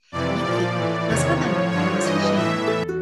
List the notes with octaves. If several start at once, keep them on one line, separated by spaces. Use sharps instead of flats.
F2 C3 E3 D5
A#2 F3 D5
A2 E3
E2 C3 D#3 C#5
A2 F3
G2 D3 F3 C#5
G2 E3 D#5
A2 E3 E5